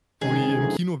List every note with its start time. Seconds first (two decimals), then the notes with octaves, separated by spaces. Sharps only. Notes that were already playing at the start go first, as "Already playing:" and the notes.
0.21 C3 D#3 G#3 C#4 G#4
0.58 D3 F#3 A3 C4 E4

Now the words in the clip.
wo die im Kino